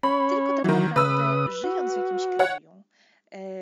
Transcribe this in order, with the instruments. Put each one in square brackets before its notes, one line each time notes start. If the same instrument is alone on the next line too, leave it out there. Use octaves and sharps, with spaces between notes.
[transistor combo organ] C#4 C#5 [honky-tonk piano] B5
[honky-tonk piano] D#3 E3 [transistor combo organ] F#3
[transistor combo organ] C#3 D#6 [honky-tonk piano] B4 E6
[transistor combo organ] F#4
[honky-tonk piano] C#5 F#5